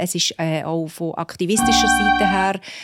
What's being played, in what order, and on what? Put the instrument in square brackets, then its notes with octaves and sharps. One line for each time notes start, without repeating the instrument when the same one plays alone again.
[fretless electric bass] B1 A#3 [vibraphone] D4 F#5 C#6 [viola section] G5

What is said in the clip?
Es ist äh, auch von aktivistischer Seite her